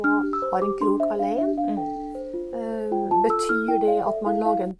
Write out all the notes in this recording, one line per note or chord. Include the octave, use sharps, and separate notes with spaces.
D4 F6
G4
E6
C5
G4 D6
D4 C6
C5 E5
D4 F5
D4 E5
D4 F5
A4 G5
D4
C5
F4
C5
C5
F4 G5
F4 A5
A4 E6
E4 F6
E4 G5
D5 F5
A4 E5
E4 F5
E4 F5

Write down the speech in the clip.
og har en krok alene? Mm. Um, betyr det at man lager en